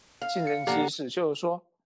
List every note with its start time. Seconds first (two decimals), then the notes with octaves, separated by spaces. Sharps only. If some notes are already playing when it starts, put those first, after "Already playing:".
0.22 F5
0.47 C#7
0.67 A#2 D3 F3 G4 F#5 A#5